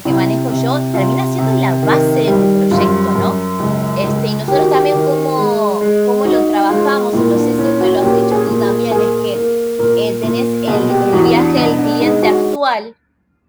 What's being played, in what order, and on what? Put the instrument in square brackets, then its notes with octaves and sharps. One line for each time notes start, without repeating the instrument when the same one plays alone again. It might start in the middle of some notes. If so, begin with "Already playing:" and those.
[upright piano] C3 [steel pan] E4
[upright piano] C3
[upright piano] C3 [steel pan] F4
[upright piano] C3
D#3
G3
[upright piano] F#2 [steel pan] F4
[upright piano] F#2
C#2
C#2
[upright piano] D#3 [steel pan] G4
[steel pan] F#4
G4
[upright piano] D#3
G#3
G#3
[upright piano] D#4 [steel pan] F#4
[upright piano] G#3 [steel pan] F4
[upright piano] A#2 [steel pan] E4
[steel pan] D4
[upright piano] C#4 [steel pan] E4
[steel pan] F#4
[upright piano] A#2 [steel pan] G4
[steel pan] G#4
[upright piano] A#2
[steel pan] G#4
[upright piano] A#3 [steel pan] G#4
[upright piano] A#3
[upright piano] A#2 [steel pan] A#4
[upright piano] A#2
[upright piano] B2 [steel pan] G#4
[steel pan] G4
[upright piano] E2 [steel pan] F#4
[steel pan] D4
[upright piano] B2 [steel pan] D4
[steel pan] D4
[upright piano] G#3 [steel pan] D#4
[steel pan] F#4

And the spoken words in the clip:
que manejo yo, termina siendo la base de tu proyecto, ¿no? Este, y nosotros también cómo, cómo lo trabajamos, y no sé si esto lo has hecho tú también, es que eh, tenés el, viaje del cliente actual